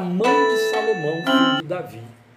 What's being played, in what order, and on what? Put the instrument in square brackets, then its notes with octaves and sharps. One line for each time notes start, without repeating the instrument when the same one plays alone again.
[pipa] E3 B3 B5 [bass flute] A4 [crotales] A6 E7
[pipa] C#4 F#4
[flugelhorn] C4 [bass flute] C#4 [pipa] E4 [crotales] F6 F#7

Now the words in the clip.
mãe de Salomão, filho de Davi,